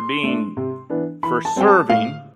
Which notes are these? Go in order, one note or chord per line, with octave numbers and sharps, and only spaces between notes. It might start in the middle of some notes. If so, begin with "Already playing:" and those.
Already playing: C6
A3 D4
C3
E3 B3 D4
E3 B5
A5
G3 C4 G5
A5
A2 F5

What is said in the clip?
being, for serving